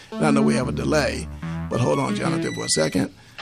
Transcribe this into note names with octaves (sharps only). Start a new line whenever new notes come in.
A3
D2
E2
D5
C#6
G#3
E3
B6